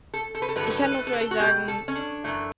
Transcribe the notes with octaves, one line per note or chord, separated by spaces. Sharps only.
A4
A4
B4
A4
G2 D3 F#3 A3 B4
A4
B4
A4
B4
A4
B4
A4
B4
A4
F#4
B2 G3 G4
A4
C#4
D4
F#2 E3 A3